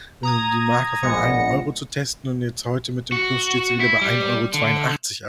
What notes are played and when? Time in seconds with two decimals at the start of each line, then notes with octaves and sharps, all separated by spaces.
0.23 A#5 D#6 G#6
1.03 A#1 A#2 G#3 B3 A#6 C#7
3.12 F#4
3.80 E4
4.01 G3
4.54 D3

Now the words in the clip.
äh, die Marke von 1 Euro zu testen und jetzt heute mit dem Plus steht sie wieder bei 1,82 Euro.